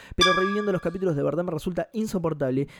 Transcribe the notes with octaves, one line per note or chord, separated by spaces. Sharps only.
D6 G#6